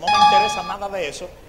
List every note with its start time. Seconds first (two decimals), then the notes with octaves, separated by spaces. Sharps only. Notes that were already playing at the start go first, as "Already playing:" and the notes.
0.08 G#5
0.15 D6
0.21 G#5